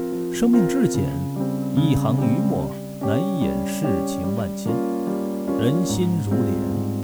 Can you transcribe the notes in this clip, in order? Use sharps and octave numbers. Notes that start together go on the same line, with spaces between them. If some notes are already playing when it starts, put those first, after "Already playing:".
Already playing: F3 C4 F4 A#4
F3
C4 F4 A#4
C#3
G3 C4
C#3
G3 C4
G3
C#4 G4 C#5
G3
C#4 G4 C#5
G3
A#3 C#4 F4
G3
A#3 C#4 F4
G#2
G3 C4 F4 G#4
G#2